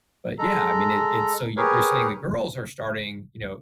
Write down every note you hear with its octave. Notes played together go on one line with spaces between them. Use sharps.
G#3 A4 A#5
G4 G#4 A#4 B4 C#5